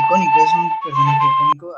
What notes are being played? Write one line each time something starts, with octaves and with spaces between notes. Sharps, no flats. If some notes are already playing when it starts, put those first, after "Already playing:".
Already playing: A5
C#6
C6
A5
C6